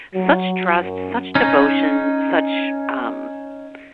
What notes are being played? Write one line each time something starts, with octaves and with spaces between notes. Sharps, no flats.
F#3
F#2
C#4 D#4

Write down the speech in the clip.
such trust such devotion such um